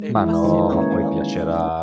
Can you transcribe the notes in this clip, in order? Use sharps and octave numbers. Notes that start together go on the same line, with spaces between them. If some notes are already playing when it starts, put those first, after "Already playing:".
Already playing: G#3
E3 E4
G#3
D#3 D#4
A#3 C#4 C#5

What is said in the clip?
ma no, ma poi piacerà.